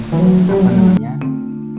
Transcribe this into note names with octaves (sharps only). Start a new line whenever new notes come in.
E3
F#3
G3
F#3
G3
F#3